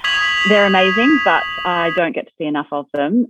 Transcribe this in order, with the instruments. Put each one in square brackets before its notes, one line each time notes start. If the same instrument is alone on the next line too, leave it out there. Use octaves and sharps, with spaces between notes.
[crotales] C#6 D#6 G#6 B6 F7 F#7